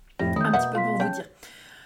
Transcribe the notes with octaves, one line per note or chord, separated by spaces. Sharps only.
F2 A2 G3 E4 A#6
D#3 A3 C#4 E4 D#6 G6
B2 A#3 B4 E5 F#5
F4 F5 C6 B6
C#4 C#5 G5 A5 G6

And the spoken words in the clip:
un petit peu pour vous dire.